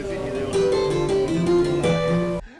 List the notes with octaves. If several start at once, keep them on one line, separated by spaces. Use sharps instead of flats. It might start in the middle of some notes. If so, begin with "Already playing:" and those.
Already playing: G3
B2
G2
G4 B4
G3
A4 C5
D3
F4 A4
D2 E4 G4
E4
F3
F4
D3
F4
E2 B4 D5
F3